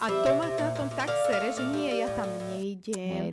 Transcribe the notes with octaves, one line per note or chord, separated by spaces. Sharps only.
G3 C5 E5
C3
C3
A#2
A#2
A#2
G5
D3 D5 F5
D3
D5 F5
A3
A#2 D5 F5
G3
G3
A2
A2
A2